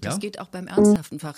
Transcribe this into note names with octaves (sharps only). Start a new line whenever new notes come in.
G#3